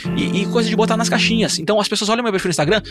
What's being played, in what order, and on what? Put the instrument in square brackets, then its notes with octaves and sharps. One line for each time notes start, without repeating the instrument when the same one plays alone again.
[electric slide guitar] F3 G3 A3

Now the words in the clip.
E, e coisa de botar nas caixinhas. Então as pessoas olham meu perfil no Instagram.